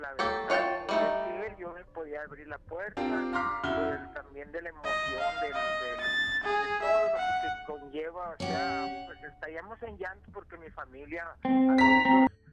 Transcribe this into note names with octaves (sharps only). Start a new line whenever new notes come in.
A#3 G4 A4 C#5
F4 C#5 D5 G5 A5
G3 A3 D#4
C4 D4 F4 G4 A#4
F5 A#5 C6 D6 F6 B6
E2 C#3 E4 F#4 F6 G7
D#5
F5
D#5
A6
G#4
E5
F#5
C#4 G4 F#5
C4
A#5 B6
C4